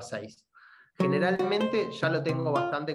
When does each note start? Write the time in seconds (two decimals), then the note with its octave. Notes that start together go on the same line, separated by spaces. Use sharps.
1.00 F#3
1.39 F#4
1.61 C5
2.03 C#3
2.29 C3
2.56 F4